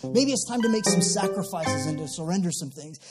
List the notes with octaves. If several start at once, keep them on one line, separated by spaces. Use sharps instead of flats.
C3
B5 G6
F3 G3 G4 G#4 A#6 D7
G4 D5
G#2 C4 G5 C6 A6 C#7